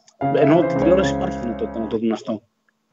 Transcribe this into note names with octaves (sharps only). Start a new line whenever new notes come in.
C#3 F5
E5
E3
C5
C#2
C#5
C#3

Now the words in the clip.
Ενώ την τηλεόραση υπάρχει δυνατότητα να το δουν αυτό.